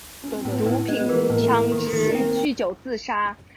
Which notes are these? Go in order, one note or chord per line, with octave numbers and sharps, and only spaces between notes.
C#4
C4
A2 B3
A2
B3
G#3
B3
E3 A#3
A2 A#3
A3
A2
D#3 A#3
D#3
A#3
C4